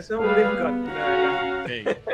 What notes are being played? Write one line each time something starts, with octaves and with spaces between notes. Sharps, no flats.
G3 G#3 G#4 B4 F5
B3
C#4 F#4 F5 F#5 A#5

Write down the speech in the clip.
Eso es un deep cut, de verdad. Sí.